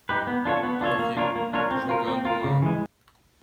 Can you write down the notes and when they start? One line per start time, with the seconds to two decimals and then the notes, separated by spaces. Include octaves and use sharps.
0.09 D#4 G4 B4
0.27 B3
0.45 D4 F4 A4 C#5
0.63 B3
0.81 D4 F4 A4 C#5
0.99 A#3
1.17 D4 F4 A#4 C#5
1.36 A#3
1.53 D4 F4 A#4 C#5
1.71 C4
1.89 F4 A#4
2.08 C4
2.25 F4 A#4
2.44 C#3
2.62 E3 G#3